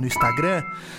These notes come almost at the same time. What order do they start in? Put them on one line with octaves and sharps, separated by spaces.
C#7 B5 E6 C7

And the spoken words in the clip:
no Instagram